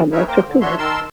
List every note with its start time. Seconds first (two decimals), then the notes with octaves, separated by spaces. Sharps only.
0.12 D#4 G#4 A#4 B4 C#5 E5
0.27 A#3 A#4 C5 G5
0.47 D3
0.61 D4 F#4 C#5 E5 C6
0.78 D#3 A#4 A5 C6 E6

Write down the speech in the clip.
Ah bah, surtout,